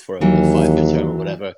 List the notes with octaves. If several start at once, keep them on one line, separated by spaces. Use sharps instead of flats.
D#2 E3 F#3 A#3